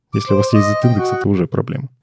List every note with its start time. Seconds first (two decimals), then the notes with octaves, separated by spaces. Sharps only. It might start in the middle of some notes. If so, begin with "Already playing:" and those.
0.14 D6
0.28 C5
0.54 D#5
0.83 G5
0.98 F#4